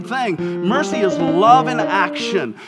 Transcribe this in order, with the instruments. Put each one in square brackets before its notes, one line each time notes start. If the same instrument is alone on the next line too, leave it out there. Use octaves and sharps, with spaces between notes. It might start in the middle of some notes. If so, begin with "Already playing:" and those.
Already playing: [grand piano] F3
F3
F3
G3
D#4
D4
C4
D4
D#3
D#4
D4
A#3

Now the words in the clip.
thing. Mercy is love in action.